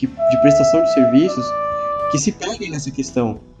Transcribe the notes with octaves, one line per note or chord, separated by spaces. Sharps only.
E5
D5